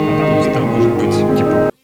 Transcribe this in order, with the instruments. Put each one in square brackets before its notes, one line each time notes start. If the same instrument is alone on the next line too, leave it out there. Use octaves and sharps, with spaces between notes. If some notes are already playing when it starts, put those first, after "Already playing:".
Already playing: [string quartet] D#3 [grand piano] G#3
[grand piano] D#4
C3
C3
[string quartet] A#2 [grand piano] G#3
[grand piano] F4
[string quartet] G#2 [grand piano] D#3
[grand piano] G#4
[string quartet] A#2 [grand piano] C4
[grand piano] D#4